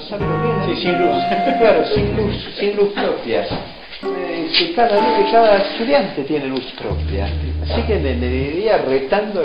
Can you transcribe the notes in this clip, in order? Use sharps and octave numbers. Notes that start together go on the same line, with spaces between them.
G#1 D#3 F#4 A#4
F#3 F5
B1 F#2 D#3
C#4 G4
D4 E4 A4 A5
D#2 D3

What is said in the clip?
¿sabe lo que es el Sí, sin luz. Claro, sin luz, sin luz propia. Eh, que cada, lu- cada estudiante tiene luz propia. Así que me, me diría retando